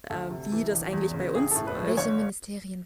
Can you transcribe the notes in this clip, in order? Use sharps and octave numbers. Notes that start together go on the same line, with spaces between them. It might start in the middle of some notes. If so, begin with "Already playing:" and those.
D2 A4
C3
E3
E1
E2
C#3
A1 G#4
A2 A4
B4
F3
G1 C#5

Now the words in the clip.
äh, wie das eigentlich bei uns läuft. Welche Ministerien